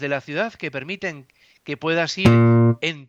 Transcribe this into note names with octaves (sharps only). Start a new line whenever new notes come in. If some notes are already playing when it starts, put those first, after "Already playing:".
A#2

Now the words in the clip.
de la ciudad que permiten que puedas ir en